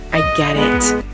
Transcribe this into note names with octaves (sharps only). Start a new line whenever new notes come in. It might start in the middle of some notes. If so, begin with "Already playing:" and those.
D#5
G#3 B3